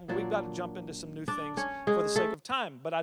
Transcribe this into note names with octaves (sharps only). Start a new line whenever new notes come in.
A#2 F#3 A#3 D4 D5
D4 D5
C#4 C#5
G#3 G#4
A3 A4